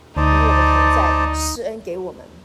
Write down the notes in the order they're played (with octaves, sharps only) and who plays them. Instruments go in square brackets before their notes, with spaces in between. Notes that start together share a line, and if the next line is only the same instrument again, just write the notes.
[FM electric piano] D2 [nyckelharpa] D#4 [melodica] C5 D5 A5